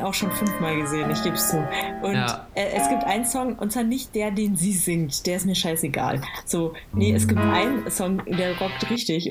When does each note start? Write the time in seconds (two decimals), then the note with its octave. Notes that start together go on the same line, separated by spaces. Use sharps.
0.20 A2 D4 C5 D#5 C6
0.79 D#5 G#5
1.03 A2 F#3 E5
1.49 G4
2.76 C#4 G4 F5 G#5
6.93 G2 A3
7.36 G#3 E4
8.34 G4 E5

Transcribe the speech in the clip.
auch schon fünfmal gesehen, ich geb's zu. Und Ja. äh, es gibt einen Song, und zwar nicht der, den sie singt, der ist mir scheißegal. So, nee, es gibt einen Song, der rockt richtig,